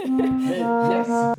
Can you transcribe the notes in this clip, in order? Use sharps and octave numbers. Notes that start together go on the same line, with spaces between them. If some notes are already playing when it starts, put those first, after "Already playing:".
C4
A#3
A#3